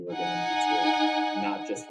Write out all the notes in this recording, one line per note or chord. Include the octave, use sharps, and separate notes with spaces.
D#4 F#5 G#5